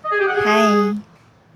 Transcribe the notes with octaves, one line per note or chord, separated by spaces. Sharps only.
D#5
G#4
G4
F#5
G#4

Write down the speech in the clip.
嗨。”